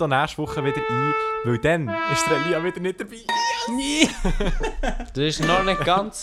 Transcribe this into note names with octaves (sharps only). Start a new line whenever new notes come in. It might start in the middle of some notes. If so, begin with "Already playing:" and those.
A4
E4
A#5
D5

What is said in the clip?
auch nächste Woche wieder ein, weil dann ist der Elia wieder nicht dabei. Das ist noch nicht ganz